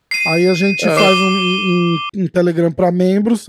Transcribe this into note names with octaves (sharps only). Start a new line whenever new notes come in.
C7 D#7
D6 C7 D#7 G7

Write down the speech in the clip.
Aí a gente É. faz um, um- um Telegram pra membros.